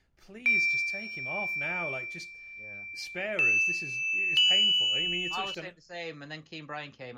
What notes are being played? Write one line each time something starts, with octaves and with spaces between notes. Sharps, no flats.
D7
E7
F#7